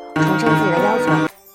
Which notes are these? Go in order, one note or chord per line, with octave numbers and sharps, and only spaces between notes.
D#3
D#3
B3
D#3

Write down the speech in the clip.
重申自己的要求。